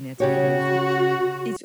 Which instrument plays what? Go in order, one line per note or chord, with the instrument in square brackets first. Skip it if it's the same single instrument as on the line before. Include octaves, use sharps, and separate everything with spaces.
[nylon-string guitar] C#3 G4 C#5 [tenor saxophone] F#4